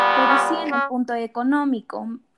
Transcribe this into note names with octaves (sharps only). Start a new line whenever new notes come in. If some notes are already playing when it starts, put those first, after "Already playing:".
Already playing: A#2 G3 B3
C#4
C#4